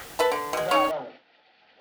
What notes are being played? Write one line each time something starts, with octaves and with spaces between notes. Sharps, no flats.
B4 E5 A5
D3
B2 G#3
C#3 D#4 C#5